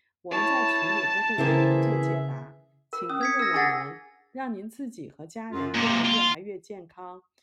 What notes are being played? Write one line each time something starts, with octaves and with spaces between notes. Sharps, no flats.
E4 C#5 A5
C#3 E3 A#3 C4 E4 G#4 E5
A#4
C#4 D#6
G#6 B6 C#7
A#4 E6 A#6
D4 G#4 F#5 G#5 A6 A#6
F#2 F4
G#2 C3 A#3
F4